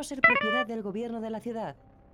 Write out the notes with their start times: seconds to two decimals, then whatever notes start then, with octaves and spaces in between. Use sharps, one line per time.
0.24 E5
0.30 B4
0.35 C#5
0.41 D5